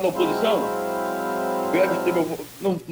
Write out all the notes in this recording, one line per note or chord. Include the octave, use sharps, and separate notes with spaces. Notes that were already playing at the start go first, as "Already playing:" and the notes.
F#3 G#3 C4 E4 C5 F5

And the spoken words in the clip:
na oposição, eu ia abster meu, não,